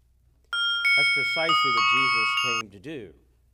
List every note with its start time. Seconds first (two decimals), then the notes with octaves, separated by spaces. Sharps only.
0.53 F6
0.85 C#7
1.49 D#6
1.77 C#6
1.97 C#7
2.37 F7